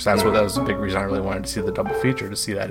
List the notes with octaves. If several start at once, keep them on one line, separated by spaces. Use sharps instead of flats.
A4 A#4 E5
C#4 C#6
C#4
A4
A4 G5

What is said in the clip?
So that's what that was a big reason I really wanted to see the double feature to see that